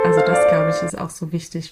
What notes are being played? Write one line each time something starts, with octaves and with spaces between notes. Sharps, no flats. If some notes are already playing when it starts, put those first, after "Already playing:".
Already playing: A4 C5
F5
D5 F5